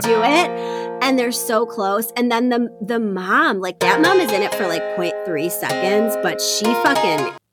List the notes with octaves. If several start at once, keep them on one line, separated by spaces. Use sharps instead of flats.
F3 A#3
F3 A#3
G#4 C5
G#4 C5
G#3 C4
G#3 C4
F4 A#4
A#4
D#4 G#4
F4